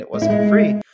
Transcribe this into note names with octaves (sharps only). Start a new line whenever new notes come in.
G#3
E4
G#3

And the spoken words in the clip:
It wasn't free